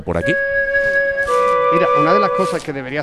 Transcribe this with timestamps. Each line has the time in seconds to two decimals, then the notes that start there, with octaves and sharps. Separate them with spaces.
0.21 C#5 G#6
1.27 B4 C#5 D6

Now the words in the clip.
por aquí. Mira, una de las cosas que debería